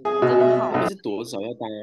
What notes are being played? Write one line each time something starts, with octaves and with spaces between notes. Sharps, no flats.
G#4
B2
E5
B1